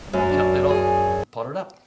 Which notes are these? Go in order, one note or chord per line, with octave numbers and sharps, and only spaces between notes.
F#2
D4
G#4